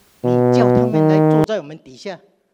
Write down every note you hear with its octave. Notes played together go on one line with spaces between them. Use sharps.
B2
D#3